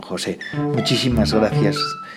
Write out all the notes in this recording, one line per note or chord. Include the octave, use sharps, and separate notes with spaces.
A6
D3
E5
D#7
D2
B3
D3
E6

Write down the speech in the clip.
José. Muchísimas gracias